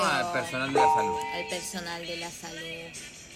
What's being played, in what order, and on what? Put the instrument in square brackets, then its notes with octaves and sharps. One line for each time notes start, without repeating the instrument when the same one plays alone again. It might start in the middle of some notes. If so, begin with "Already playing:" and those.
[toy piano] A4 G5 A#5